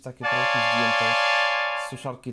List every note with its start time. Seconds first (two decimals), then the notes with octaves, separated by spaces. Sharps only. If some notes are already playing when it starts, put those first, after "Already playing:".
0.24 C#5 D5 F5 G#5 A5 C6